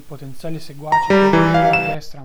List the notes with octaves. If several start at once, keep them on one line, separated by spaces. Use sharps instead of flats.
A#5
G3
E3
F5
E7